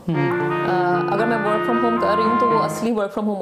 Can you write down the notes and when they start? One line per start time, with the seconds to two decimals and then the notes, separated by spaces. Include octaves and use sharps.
0.14 F3 A#3
0.32 D4
0.40 D3
0.50 D#4
0.66 F3
0.93 D3 B3
1.19 F2 D4
1.45 F3 D#4
1.72 F2 D#4
1.98 F2 F4
2.24 G#2
2.50 D#3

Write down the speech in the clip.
Uh, اگر میں ورک فرام ہوم کر رہی ہوں تو وہ اصلی ورک فرام ہوم